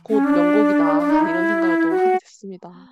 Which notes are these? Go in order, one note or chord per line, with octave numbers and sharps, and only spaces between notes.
C#4
D4
D4
D#4
E4
F#4